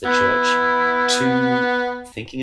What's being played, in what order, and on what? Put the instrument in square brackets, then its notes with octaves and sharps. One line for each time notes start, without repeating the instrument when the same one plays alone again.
[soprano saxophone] B3 [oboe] E4